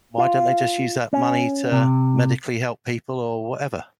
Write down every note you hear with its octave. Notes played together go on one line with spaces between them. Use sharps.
F4
C#4
C3